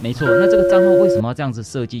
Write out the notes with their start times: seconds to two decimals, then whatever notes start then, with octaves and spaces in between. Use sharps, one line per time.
0.21 G6
0.26 F4 C#5 F6
0.69 F4 C#5